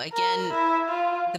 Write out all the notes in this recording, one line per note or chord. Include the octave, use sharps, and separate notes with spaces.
A#4
E4
F4